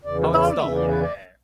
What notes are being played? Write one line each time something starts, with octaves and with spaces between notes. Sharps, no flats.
E2 C#3 E3 D5
C#5
D5
E2 C#3 E3 E5
D5
B4
D5